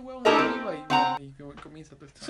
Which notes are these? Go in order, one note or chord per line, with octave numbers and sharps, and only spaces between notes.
D4 E4 G4 A4 A#4 D#5
C4
C4 F#5 A#5